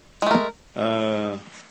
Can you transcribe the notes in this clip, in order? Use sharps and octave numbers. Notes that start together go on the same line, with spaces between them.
G#3 A3 A#4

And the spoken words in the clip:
Uh,